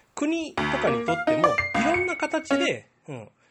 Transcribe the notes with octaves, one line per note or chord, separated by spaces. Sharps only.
D2
A#3
F5
D#4
D5
C7
C#2
C#7
C#4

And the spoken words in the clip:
国とかにとっても、いろんな形で、うん、